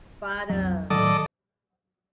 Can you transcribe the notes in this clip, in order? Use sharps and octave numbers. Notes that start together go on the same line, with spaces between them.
B1 F2 F#3
A2 D#3 F#3 A4 D5 D#5